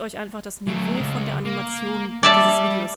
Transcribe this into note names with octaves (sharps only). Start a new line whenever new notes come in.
F#3 A3
C#3 G#3
A#3
G3 D5 E5 A5